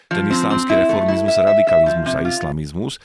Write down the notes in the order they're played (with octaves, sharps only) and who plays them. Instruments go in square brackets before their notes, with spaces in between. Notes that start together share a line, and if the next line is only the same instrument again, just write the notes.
[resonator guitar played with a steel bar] F3
C4
C4
E4
A3
E4
E5
E5
E5
F3
C3
F4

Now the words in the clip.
ten islámsky reformizmus, radikalizmus a islamizmus,